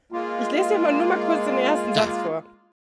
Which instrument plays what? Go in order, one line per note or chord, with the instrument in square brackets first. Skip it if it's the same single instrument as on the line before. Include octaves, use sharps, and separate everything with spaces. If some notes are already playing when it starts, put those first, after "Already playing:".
[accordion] G#3 A#3 F4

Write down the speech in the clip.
Ich lese dir mal nur mal kurz den ersten Satz vor.